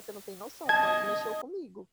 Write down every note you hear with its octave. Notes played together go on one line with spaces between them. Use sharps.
D#5 A5 G#6